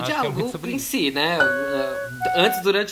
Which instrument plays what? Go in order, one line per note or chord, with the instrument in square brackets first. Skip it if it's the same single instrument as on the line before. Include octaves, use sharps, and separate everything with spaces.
[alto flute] C#5 [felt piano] F#6
[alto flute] F#5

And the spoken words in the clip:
Acho é diálogo sobre em isso. si, né? Uh, Antes, durante